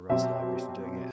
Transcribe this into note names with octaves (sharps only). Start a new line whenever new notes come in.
B2 F#3 C4 G4 E5